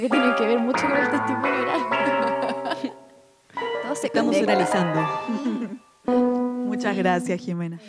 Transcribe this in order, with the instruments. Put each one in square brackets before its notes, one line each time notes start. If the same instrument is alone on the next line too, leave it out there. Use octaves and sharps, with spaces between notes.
[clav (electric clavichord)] A#3 C#4 G4 D#5 F5
F2 G#2 A#4 D#5
A2 B3
A2
F#4 B4 C5 E5
C3 C#4 A#4 E5
[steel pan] A#4 A#5 B5
D5
D4 D#4 G#4
C5 D#5 F5 F#5 A#5 B5
D#5 G#5 A#5 B5
G4 A5 D6
[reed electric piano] B3